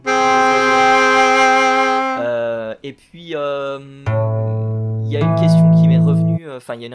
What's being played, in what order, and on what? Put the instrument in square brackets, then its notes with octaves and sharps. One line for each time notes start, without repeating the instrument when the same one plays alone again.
[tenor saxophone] C4 [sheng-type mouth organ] G#4 G5 C6
[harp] A2
E3